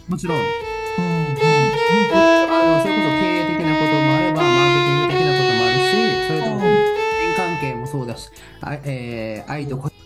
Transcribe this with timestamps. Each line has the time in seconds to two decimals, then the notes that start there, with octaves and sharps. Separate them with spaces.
0.26 A#4
0.63 A4
1.38 A4
1.75 A#4
2.12 E4
2.50 E4
2.87 D#4
3.61 D#4
4.36 F4
5.11 F#4
6.59 G#4
6.97 A4